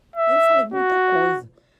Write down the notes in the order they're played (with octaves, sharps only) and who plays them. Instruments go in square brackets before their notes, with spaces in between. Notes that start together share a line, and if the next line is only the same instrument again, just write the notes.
[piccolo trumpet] E5
F#4